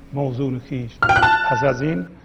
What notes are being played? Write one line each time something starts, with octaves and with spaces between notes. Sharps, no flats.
F6
G5
F#6
A5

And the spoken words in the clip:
موزون خیش. پس از این